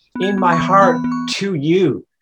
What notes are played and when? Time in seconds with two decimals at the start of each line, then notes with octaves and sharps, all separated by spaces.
0.15 B3
0.23 G#6
0.38 B3
0.52 C#6
0.60 E3
0.82 B3 B5
1.04 B3
1.12 C#6